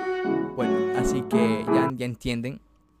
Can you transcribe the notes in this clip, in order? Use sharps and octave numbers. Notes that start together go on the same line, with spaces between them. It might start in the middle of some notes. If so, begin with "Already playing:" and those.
Already playing: F#4
E2 C#3 E3 G#3
G#2 F#3 A3 C#4 F#4
G#2 F#3 A3 C#4
A2 E3 A3 E4 G#4
A2 E3 A3 E4 G#4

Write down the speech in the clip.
Bueno, así que ya, ya entienden.